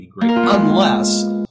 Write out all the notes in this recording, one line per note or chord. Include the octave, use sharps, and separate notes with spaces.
A#3
A#4
F4
B3
G#3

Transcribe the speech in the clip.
be great unless